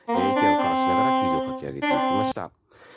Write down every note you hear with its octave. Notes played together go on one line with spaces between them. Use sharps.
A#3
C4
D4
C4
D4
C4